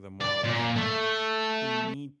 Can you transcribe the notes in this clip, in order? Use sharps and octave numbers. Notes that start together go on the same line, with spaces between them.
D5
A#2
A3